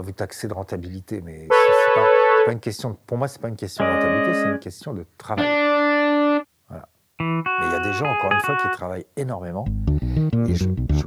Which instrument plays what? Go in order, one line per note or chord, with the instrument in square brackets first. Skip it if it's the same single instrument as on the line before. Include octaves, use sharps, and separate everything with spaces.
[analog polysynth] A4 B4 C#5
[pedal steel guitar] G#3 C#4 D5 [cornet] D#5
[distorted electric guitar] D4
[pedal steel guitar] E3
F#4
G#4
G#4
F#4
[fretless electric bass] G#1
D2
B1
D#3
A#2
F2
F#2
B1
D2